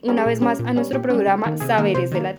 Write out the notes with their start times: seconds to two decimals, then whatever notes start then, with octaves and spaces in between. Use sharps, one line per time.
0.08 G3 C#4 A#4
0.17 G#4
0.26 A#2
0.42 G3 C#4
0.59 A#2
0.76 G3 C#4
0.93 A#2 G4
1.10 G3 C#4
1.26 C3
1.44 D#3 A#3
1.60 C3 G#4
1.78 D#3 A#3 A#4
1.95 C3 C5
2.12 D#3 A#3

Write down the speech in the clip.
una vez más a nuestro programa Saberes de la